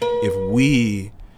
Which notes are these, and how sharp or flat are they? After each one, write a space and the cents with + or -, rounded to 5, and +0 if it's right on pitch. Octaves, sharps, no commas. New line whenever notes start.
B4 -45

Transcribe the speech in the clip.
if we